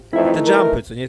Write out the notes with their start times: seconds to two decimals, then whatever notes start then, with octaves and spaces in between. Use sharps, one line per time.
0.13 F2 E3 A3 D#4 E4 E5
0.46 A#4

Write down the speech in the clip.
te jumpy, co nie?